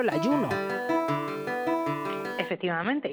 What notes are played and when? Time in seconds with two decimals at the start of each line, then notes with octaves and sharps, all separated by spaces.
0.12 E4
0.31 D3
0.51 G3
0.70 B3
0.89 E4
1.08 D3
1.28 G3
1.47 B3
1.67 E4
1.86 D3
2.05 G3
2.25 B3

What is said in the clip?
el ayuno. Efectivamente,